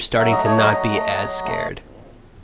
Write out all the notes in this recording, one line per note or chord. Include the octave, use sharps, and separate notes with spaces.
F#3 E5
A3 D#5
C#5
F#3 D#5
F#3
A3
F#3
F#3
A3